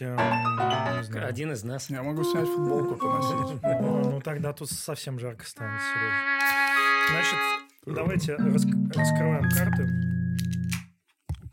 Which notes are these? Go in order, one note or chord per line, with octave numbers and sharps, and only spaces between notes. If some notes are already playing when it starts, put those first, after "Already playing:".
G1 F#2 A#3 A5
A5 E7
D#6
F1 F#4
C3 F#7
F#2
F4
C4 C#6
C#4 E5
G#3 B3
C#4
G#5
G#4 G#5 D#6
C#3 G3 A#3
A2 D#3 A#3 D#5 A5 A#6
F#2 B2 F3 G#6